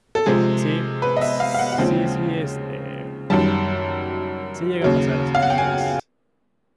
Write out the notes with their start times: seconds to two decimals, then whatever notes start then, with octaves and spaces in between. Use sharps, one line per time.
0.15 A4
0.26 C3 F3 G#3 G#4
1.02 B4
1.17 D#5
1.21 E5
1.40 F5
1.54 F5
1.59 F#5
1.72 F#5
1.78 D#2 C#3 F3 G#3 C4 G5
3.30 F#2 D#3 G3 A5
4.82 D#2 C#3 F#3
5.35 F5
5.42 F#5
5.50 G5
5.58 G#5